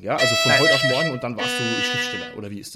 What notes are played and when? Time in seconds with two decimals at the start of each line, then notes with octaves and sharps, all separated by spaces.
0.19 E5
1.40 B3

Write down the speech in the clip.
Ja, also von Nein, heute auf morgen und dann warst du Schriftsteller oder wie ist